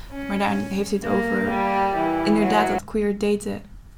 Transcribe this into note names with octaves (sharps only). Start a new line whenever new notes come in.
C#4
A#3
G3
E3
F#3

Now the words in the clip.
Maar daarin heeft hij het over... Inderdaad dat queer daten